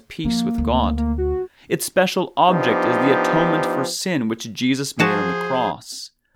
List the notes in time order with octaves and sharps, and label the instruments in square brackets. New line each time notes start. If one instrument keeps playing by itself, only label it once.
[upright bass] F3 [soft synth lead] A#3
[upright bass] D2
[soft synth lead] A#3
F#4
[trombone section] F3 B3 D4 D#4 G4
[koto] F3 F#4 A5 [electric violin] G#4 C5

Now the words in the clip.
peace with God. Its special object is the atonement for sin which Jesus made on the cross.